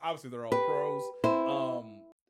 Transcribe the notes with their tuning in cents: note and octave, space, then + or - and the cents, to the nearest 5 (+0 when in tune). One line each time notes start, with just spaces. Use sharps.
G4 +0 B4 +0
C4 +0 E4 +0 C5 -10